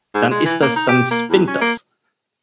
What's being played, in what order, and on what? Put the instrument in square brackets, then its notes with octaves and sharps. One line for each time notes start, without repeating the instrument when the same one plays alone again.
[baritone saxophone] G#2
G#3
E3
A#3
D#4
G4
A#3
E2
C#4
A#3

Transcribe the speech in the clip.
dann ist das, dann spinnt das.